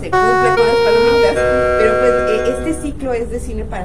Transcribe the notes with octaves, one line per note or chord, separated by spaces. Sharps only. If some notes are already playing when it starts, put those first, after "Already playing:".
F#4
A#4
B2